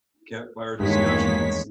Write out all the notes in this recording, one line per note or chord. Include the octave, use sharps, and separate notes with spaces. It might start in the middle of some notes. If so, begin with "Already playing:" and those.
E2 G2 D#3 G#3 A#3 C#5 B6